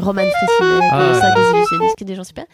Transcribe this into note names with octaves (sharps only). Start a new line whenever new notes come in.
D5
F5
A#4
F#4
G#5
F#4
F#5
A#4
G#4
E6
A4